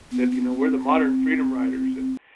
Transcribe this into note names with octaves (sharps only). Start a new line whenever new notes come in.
B3
C4
B3
C4
C4